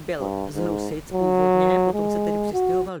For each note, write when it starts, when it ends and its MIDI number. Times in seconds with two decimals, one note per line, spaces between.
0.20 0.45 43
0.54 0.90 44
1.14 1.90 54
1.94 2.50 56
2.53 2.83 66